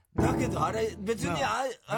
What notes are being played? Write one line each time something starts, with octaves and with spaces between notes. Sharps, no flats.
E2 A#2 C#3 E3 G3 D4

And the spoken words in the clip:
だけどあれ、別にあ、あ。